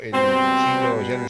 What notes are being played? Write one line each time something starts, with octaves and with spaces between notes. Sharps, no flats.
B2 G3 C4